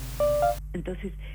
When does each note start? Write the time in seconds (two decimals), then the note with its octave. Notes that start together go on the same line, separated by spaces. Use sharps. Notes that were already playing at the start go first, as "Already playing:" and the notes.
Already playing: C3
0.20 B2 D5
0.42 F5